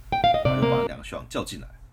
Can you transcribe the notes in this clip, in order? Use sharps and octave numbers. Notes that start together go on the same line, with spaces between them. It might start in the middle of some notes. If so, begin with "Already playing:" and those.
G5
F5
D#5
C3 D5
A#3